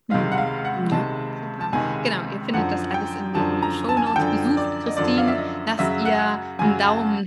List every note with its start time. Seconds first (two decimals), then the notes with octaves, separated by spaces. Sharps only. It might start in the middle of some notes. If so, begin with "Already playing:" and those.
0.10 C#2 C3 D#3 G#3 F5
0.32 F#5
0.38 F5
0.65 F#5
0.91 C#2 C3 D#3 G#3 A5
1.61 A5
1.73 C#2 C3 D#3 G#3 G#5
2.54 F#2 D3 F3 F#5
2.94 G5
3.35 F#2 D3 F3 A5
3.62 A#5
3.89 A5
3.97 G#5
4.06 A5
4.15 F#2 D3 F3 G5
4.57 D5
4.86 D#5
4.97 F#2 D3 F3 D5
5.18 F5
5.28 E5
5.37 D#5
5.78 F#2 C#3 F#3 E5
6.05 F#5
6.59 F#2 C#3 F#3 G#5
6.87 A5